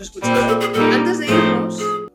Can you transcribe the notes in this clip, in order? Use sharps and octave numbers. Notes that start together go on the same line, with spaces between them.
A#2 G3 C4
B4
A4
G#4
A#2 G3 A#3 D#4 A4
A2 F3 A3 C4 D#4 G#4
G#4